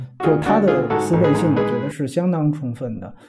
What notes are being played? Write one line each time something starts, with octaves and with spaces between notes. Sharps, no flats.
F#4
D2 F4 G#4
D2 D4 F#4
D3 F4 G#4
G#2 F#4 A4
A1
G#4 B4
G#2
G#3 G#4 B4